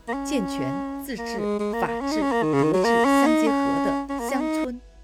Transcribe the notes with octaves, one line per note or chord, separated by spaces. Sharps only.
A#3
C#4
A#3
G#3
G#3
A#3
A#3
C#4
D#4
C#4
A#3
D#3
C#3
D#3
F#3
A#3
C#4
D#4
C#4
C#4
A#3
C#4
D#4